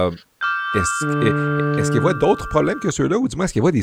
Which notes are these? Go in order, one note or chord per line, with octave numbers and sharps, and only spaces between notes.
D6 F6 G6
D3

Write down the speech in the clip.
Est-ce est qu'elle voit d'autres problèmes que ceux-là, ou du moins est-ce qu'elle voit des